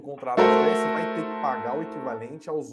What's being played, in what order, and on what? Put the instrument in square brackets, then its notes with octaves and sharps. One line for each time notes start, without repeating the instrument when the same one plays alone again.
[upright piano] A3 F#4 A4 A#4 C5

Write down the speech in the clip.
contrato de 10, você vai ter que pagar o equivalente aos